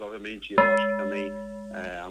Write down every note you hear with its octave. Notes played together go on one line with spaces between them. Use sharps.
G#3